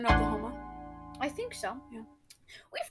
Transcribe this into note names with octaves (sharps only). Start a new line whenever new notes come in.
A1 E2 D4 F#5 G#5 C6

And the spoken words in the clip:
in oklahoma I think so. Yeah. We've